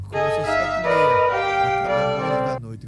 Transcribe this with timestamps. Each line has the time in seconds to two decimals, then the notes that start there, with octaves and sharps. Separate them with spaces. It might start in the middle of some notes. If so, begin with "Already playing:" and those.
0.13 G#4 A4 D#5
0.46 D#4 E5 F5
0.85 A#4 B4 D5 D#5
1.31 G4 F5 G5
1.84 G3 A4 D5
2.18 C4